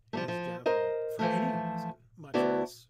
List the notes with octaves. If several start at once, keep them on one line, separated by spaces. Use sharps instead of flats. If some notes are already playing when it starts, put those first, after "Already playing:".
F3 G3 A3
F3
A#4 C5 D#5
E3 F3 A3
D2 B3 E4 F#4 D5